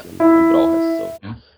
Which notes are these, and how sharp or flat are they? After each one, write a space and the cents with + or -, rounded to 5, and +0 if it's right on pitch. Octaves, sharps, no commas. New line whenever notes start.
E4 +0